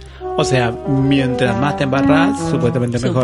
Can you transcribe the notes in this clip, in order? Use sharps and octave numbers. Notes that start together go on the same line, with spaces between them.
F#4
G3
B3
G3
C#4
E3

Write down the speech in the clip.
O sea, mientras más te embarras, supuestamente mejor.